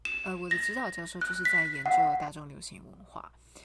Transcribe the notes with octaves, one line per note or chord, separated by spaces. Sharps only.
E7
A#6
F#6
B6
F#5